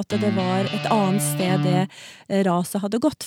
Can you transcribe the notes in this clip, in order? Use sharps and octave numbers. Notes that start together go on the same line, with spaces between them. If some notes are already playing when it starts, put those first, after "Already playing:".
A2
B2
D3
E3
D3